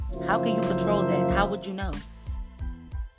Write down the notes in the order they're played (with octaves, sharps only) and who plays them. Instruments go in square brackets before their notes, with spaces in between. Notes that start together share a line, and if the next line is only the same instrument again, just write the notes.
[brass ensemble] F#1 F#2 F3 A#3 C5 E5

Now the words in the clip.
How can you control that? How would you know?